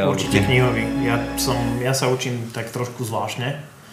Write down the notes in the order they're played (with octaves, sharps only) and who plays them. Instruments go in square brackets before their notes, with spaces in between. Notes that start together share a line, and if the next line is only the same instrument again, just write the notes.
[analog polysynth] A#1 E3 C#4 G#5 A6 E7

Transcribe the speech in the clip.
Alebo určite knihový. Ja, som, ja sa učím tak trošku zvláštne.